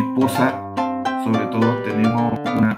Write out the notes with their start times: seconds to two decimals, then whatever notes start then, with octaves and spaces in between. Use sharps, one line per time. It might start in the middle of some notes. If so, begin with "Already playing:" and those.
Already playing: C4 B5
0.21 G2
0.35 F5 A5
0.49 G2
0.77 C4 F5 A5
1.05 C4 E5 G5
1.33 B2 D5 F5
1.61 G3 B4 D5
1.90 D3
2.04 D5 F5
2.18 D3
2.46 B3 D5 F5